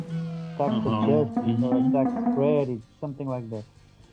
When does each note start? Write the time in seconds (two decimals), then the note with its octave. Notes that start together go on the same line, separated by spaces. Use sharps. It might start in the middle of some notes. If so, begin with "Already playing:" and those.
Already playing: E3
0.67 A3
1.02 A#3
1.37 B3
1.72 C4
2.05 B3
2.16 A#3
2.26 B3